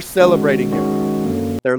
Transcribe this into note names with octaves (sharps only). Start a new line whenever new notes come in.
D#3 G#3 C#4 F#4
D#3 G#3 C#4 F#4
F#2 D3 F#3 A#3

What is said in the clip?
celebrating him. They're